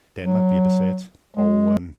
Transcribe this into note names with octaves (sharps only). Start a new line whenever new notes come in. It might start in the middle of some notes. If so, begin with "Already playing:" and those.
F#3
G#3